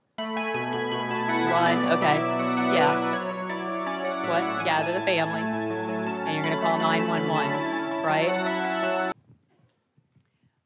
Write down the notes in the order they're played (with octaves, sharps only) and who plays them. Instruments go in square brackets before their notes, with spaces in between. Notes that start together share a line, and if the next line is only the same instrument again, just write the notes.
[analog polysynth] A3 B5
A3 G#5
B2 G#5
B2 B5
B2 B5
B2 A5
E4 F#5
B2 E5
B3 D5
F#3
E4 E5
F#3
F#3 F#5
B3 F#5
F#3 B4
F#3 B4
F#3 C#5
F#3
E4 D5
F#3
C#4 D5
F#3 F#5
A2 E5
E4 F#5
A2 G#5
A5
A2 G#5
A2
A2
A3
A2
F#3
F#3
C#4 A5
C#4
A3 B5
A3
A3 B5
C#4 A5
D3 B5
C#4 A5
E4
C#4
E4
F#3
F#3 F#5
E4 E5
C#4 E5
F#3 A5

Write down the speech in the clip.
Run, okay. Yeah. What? Gather the family. And you're to call 911, right?